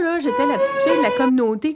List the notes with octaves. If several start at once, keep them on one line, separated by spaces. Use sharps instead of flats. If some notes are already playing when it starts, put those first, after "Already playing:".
B4
C#5
B4